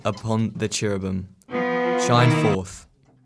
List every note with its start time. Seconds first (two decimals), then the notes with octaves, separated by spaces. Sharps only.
1.52 F3 B3
2.15 D#3 A#3 E4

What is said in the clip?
upon the cherubim. Shine forth,